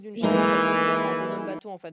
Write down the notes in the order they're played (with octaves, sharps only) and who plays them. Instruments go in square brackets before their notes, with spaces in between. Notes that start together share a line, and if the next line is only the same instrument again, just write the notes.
[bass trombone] E3 [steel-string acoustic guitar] G#3 A#3 D#4